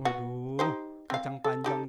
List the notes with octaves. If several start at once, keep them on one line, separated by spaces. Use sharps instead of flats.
B3 F#4
D#4 G4 C5
C4 F5
A4
D#4 G4 A4